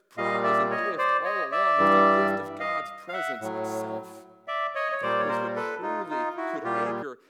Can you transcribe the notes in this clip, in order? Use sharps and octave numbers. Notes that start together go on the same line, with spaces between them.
A#2 G3 D#5 F5
D5 E5
C#5 D#5
C5 D5
C#5 D#5
D5 E5
G2 E3 G3
D#5 F5
F5
E5 F#5
A2 F#3
D5 E5
C#5 D#5
C#5
A#2 G3 C5 D5
C#5
A#4 C5
A4 B4
D#4 F4
D#4 F4
E4 F#4
A#2 G3 F4 G4
G#4